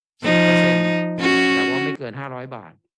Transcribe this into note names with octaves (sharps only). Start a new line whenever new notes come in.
F3 D#4
C#4 F#4